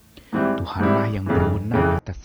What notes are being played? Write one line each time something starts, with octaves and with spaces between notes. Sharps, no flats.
G#2 E3 G3 C4 E4
G#2 E3 G3 C4 E4
F2 C#3 E3
F2 C#3 E3